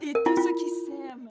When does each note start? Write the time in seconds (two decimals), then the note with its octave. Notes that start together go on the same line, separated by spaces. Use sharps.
0.15 A#4
0.26 E4
0.37 F4